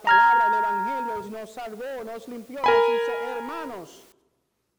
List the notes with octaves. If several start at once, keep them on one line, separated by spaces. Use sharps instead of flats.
A#5 F6 G#6
A#4 G#5 B5